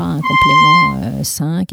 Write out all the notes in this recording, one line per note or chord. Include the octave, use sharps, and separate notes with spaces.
C6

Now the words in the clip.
un complément euh, 5,